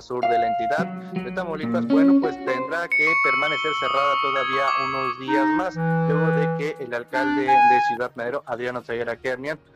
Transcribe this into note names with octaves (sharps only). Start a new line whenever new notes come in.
F5
F#3
F#3
A#2
C#4
F#4
C5
C#7
C#6
E6
G7
E6
D#6
C#6
G#6
C#6
D6
D#4
E3
D4
G#5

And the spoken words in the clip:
sur de la entidad de Tamaulipas, bueno, pues tendrá que permanecer cerrada todavía unos días más, luego de que el alcalde de Ciudad Madero, Adriano Zayera Kernian,